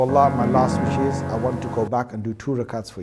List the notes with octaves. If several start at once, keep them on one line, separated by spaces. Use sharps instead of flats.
F#1
C#3
G#3
E2
F#1
C#3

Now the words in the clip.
Allah, my last wish is I want to go back and do two rakats for